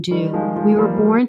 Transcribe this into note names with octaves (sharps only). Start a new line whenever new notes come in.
D#3 G3
F3 G#3
F3 G#3
G3 A#3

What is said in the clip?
do. We were born